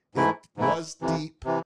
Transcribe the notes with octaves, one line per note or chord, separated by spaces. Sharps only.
G#2 E3 A3 E4
G#2 E3 A3 E4
F2 C3 E3
C3 E3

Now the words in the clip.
it was deep